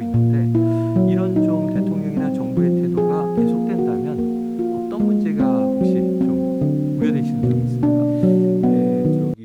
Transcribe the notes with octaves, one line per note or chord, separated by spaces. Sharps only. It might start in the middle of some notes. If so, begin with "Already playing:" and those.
Already playing: A#3
A#2
E4
F#3
D#4
G3
C4
F3
G#4
A#3
F#4
A#3
F4
G#3
C4
F#3
C4
D3
A#3
B2
D4
F#3
B3
D#3